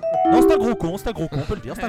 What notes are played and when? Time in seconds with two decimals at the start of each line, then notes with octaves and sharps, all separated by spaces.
0.03 E5
0.14 F#5
0.25 E4
0.36 G4